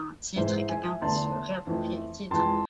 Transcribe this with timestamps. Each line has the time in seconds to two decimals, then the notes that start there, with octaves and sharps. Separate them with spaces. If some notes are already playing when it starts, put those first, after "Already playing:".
0.36 G#2 E3 G#3 C5 E5
0.69 E5 G#5
1.02 E2 D3 A3 A5 C6
1.67 F2 E3 A3
2.31 F2 E3 G#3 A5 C6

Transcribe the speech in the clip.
un titre et quelqu'un va se réapproprier le titre,